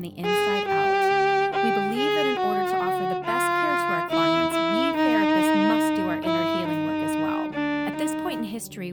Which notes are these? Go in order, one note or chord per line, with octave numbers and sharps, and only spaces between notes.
G#4
G4
G4
G#4
F#4
F4
E4
E4
D#4
E4
D#4
D4
D#4